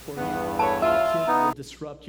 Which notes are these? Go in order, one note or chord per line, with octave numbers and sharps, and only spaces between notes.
E2 G2 B3
A4 B4 C#5 A5
F4 E5
B3 D#4